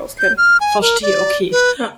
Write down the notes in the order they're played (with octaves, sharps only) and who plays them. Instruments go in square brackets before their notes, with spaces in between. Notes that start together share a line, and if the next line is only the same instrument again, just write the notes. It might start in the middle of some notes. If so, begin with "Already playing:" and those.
[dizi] G6
F6
G#5
A#4
D5
B4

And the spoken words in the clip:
auskenne. Verstehe, okay. Ja.